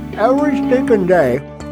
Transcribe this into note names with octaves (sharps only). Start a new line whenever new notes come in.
C#4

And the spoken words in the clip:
every stinking day,